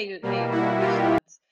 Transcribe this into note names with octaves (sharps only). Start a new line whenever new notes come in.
B2 G3 A#3
E4 F#4
F4 G4